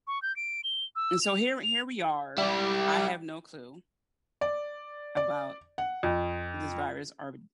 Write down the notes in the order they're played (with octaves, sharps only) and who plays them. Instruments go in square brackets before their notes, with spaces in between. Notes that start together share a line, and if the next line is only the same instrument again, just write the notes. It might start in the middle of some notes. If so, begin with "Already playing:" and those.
[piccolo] C#6
G6
D7
G7
E6
F7
F7
[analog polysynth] G3 [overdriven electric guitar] E4 G4
[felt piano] D5
D5
F#5
F2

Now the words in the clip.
And so here, here we are. I have no clue about this virus are